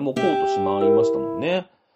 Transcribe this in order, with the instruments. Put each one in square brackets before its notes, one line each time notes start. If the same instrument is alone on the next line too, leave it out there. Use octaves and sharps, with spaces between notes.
[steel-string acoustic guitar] G4 E5
[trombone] E4 [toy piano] A#4